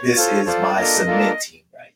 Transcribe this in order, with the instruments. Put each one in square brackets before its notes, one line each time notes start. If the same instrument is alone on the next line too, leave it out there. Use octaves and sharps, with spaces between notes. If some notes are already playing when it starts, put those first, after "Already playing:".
Already playing: [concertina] C#5
[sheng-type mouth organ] F4 A4 C5
[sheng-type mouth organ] F4 A4 C5 [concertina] D5
[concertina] D5
[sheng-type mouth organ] A#3 D4 F4 A4 [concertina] D#5
[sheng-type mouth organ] A#3 D4 F4 A4